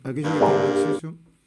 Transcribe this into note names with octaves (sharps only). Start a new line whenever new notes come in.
G2 A#3
C2 G#2 G3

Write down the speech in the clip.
Aquellos que tienen acceso.